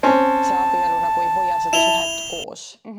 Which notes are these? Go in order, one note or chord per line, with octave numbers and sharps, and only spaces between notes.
C4 C#4 A5
E4 E7 F7 G7